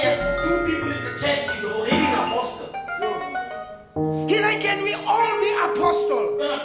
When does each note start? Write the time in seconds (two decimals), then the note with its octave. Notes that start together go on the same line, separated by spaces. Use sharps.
0.03 E2 B2 F4 C6
0.20 F1 F3 F6 A#6 C7
0.38 D#6 F6 C7
0.66 F#2
0.82 A#2 A#6
1.06 F#6
1.48 F#6
1.91 F2
2.27 F7
2.74 G5
2.88 F5
3.02 F#4
3.21 F#4
3.35 F#5
3.51 D#5
3.96 D#3
5.19 G#4 A#4